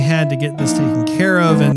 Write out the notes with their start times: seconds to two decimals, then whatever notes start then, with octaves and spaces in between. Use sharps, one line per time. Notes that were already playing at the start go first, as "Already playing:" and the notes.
Already playing: E4
0.58 F3 A#3 D4 D#4
1.48 F3 G#3 B3 D4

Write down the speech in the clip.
had to get this taken care of, and